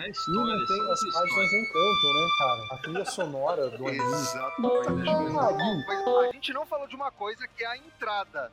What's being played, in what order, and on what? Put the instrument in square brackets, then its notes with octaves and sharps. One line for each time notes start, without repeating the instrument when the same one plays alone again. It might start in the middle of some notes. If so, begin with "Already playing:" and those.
[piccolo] E6
C#7
D6
[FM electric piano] B4
E5
D6
B3
C#5
F2
D#4
D#3
G4
A6
G4
B3